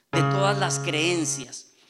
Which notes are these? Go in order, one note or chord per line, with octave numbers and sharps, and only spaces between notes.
C#3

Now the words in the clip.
de todas las creencias.